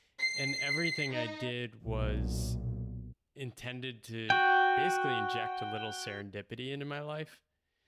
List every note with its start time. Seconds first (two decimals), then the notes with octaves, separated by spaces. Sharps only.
0.19 C7
1.11 D#4
1.81 B1 A#2
4.30 F#4 G5